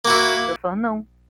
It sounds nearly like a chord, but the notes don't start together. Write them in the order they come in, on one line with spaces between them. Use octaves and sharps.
A#3 F#4 E4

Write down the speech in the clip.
Eu falar, não.